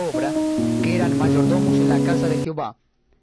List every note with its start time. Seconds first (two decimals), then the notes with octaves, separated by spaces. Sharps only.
0.14 D#4
0.35 D#4
0.58 A#2
0.79 A#2
1.01 C#3
1.23 C#3
1.45 G#3
1.67 C#3
1.89 B3
2.11 B3